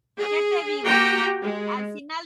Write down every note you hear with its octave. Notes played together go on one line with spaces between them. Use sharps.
G#4
A#3 F#4 G4 G5 A#5
G#3